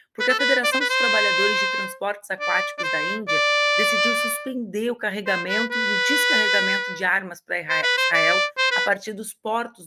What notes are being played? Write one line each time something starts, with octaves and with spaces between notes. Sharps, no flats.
B4
A4
B4
D5
C5
B4
C5
D5
D5
C5
D5
C5
B4
B4
C5
B4
C5
D5
C5
B4